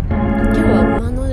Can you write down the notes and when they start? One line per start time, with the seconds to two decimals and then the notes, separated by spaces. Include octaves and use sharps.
0.10 A2 G#3 C#4 F4 G#4
0.47 A3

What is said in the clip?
今日は馬の